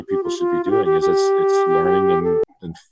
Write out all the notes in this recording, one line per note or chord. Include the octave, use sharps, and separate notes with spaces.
G4
F4
F4
F4
G4
G4
G4
A4